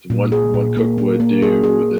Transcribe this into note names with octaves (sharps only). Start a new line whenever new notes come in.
A#2
G#4
A#2
A#3
A#3
A#3
G#4
G#4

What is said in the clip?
one one cook would do the